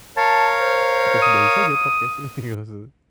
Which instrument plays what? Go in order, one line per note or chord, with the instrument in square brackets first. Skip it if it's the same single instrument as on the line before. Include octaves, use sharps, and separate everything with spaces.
[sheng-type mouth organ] A#4 C#5 F5 [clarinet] A5
[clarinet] C5
D#6